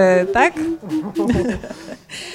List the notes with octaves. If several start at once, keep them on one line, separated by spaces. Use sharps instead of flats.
G4
F#4
G4
F#4
D#4
E4
D#4
E4
F4